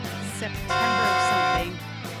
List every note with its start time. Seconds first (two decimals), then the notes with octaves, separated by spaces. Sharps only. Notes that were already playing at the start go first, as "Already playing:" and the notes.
0.70 F#4 C5 F5 F#5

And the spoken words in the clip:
September something,